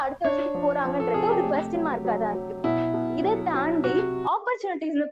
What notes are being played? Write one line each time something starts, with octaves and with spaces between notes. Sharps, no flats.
D4 C#5
F3
F3
A4
C3 G#4
G4
A3
F#3
F#3
F#3
B2 E4
B2
F#3
F#3
C3 F#4